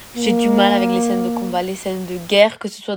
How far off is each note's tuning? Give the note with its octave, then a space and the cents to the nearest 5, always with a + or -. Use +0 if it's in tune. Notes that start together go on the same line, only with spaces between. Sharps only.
A#3 +10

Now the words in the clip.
J'ai du mal avec les scènes de combat, les scènes de guerre, que ce soit